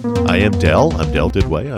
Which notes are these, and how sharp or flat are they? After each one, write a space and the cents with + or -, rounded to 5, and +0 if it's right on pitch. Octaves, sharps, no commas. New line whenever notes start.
A#3 +45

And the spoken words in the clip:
I am Del. I'm Del Duduit.